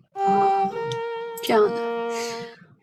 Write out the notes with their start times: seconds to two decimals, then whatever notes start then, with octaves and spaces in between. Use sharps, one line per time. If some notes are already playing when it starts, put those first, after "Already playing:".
0.17 G4
0.73 A#4
1.61 A#3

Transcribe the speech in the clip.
啊，这样的